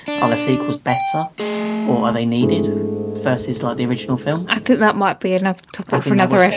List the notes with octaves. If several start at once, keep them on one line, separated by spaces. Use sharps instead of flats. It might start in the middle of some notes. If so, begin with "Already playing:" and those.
D4
G5
A3 G#4
G#2 G#3 A3 C4 D4 E4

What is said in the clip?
are the sequels better or are they needed versus like the original film? I think that might be another topic for another would be.